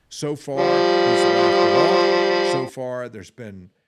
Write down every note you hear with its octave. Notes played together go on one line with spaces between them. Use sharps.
F3 G3